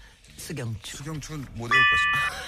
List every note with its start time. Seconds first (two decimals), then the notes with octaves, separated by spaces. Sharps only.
1.71 D6 A6 B6 D#7 F#7